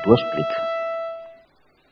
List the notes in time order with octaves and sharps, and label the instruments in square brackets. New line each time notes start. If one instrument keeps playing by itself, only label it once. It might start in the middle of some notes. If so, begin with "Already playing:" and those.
Already playing: [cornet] E5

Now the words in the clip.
Durchblick.